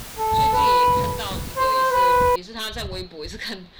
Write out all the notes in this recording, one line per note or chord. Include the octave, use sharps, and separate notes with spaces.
A4
B4
C5
B4